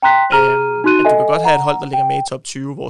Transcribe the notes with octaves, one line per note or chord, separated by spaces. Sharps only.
G5 A#5 C6 F#6 B6
G#4 A#5 F6 D#7
D#4 F#4 C6 F#6 D#7
A4 D#5 E5 G#5
F#5 A#5
G5